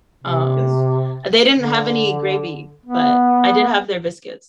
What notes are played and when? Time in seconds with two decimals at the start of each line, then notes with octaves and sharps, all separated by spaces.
0.24 C3
1.54 D3
2.86 B3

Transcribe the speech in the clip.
Um, yes. They didn't have any gravy, but I did have their biscuits.